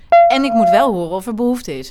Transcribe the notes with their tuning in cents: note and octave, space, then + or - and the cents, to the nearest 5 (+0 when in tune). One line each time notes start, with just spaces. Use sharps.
F5 -35